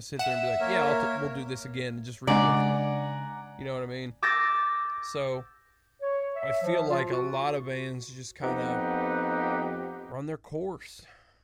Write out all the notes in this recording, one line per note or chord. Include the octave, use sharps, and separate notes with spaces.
E5 F#5 E7
A#3 A#4 C#5
C#3 G#3 D4 D5 D#5 F#5 G#5 A#5
D6 E6 G6 A6 A#6
C#5
E5
F3
F4
F#4
F2 B3 C4 D#4 G4 F#5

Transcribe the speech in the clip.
to sit there and be like, "Yeah, I'll t- we'll do this again and just rework it." You know what I mean? So, I feel like a lot of bands just kind of run their course,